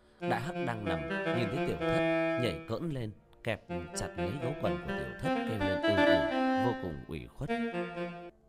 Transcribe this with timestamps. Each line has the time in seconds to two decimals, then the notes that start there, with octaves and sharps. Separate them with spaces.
0.22 F3
0.54 F3
0.86 E3
1.10 G3
1.25 E3
1.33 F3
1.56 F3
1.81 E3
3.69 F3
3.93 G3
4.18 F3
4.41 E3
4.65 F3
4.88 G3
5.24 C4
5.35 A#3
5.60 D4
5.83 E4
5.97 D4
6.07 E4
6.31 C4
7.49 A#3
7.73 F3
7.96 F3